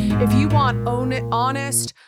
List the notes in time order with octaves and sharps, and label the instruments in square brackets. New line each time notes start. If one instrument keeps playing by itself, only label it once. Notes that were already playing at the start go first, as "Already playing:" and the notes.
Already playing: [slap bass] B1 B2 G#3
[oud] G#2
G#2
A#2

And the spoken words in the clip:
If you want own, honest,